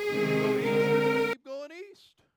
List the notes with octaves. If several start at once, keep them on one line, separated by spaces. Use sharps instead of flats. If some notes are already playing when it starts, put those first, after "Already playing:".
Already playing: G#4
C3 D#3 G#3 C4
D3 G#3 C4 A#4